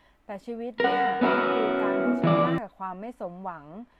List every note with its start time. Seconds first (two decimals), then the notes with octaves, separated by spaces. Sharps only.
0.80 A#4 F#5
1.21 B3 C#4 E4 F#4 A#4
2.23 E3 E4 D5